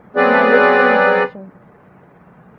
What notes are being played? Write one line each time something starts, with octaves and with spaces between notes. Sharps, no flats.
F#3 B3 C4 G#4 B4 D5